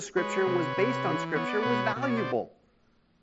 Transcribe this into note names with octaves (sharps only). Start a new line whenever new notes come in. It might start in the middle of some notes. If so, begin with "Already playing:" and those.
G#3 B4 C#5
C3
C3
E3
B3 C#5
D5
B2 B4 C#5
B2
D5
C#5
C5 D5